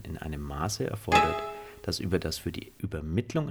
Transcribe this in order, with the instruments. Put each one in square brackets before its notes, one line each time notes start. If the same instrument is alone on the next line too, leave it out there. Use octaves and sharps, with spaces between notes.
[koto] G#4 E5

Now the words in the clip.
in einem Maße erfordert, das über das für die Übermittlung